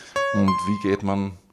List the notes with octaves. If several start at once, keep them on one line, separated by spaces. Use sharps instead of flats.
C#5
C6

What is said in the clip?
Und wie geht man